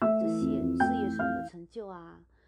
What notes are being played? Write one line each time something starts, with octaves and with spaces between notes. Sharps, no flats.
A3 E5 E6
E3
F2
F2
A3 G5 G6
E3
F2 F5 F6